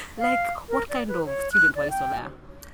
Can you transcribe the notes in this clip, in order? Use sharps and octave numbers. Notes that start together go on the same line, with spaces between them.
F5
A#4
D5
B4
C#5
F#6
D5
G5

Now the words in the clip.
Like what kind of student were you, Sola?